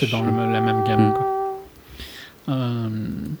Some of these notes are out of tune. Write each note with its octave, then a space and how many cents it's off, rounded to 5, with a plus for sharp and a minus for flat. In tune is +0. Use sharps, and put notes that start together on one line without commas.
G4 -20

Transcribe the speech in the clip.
C'est dans le- la même gamme, Mm. quoi. Euh,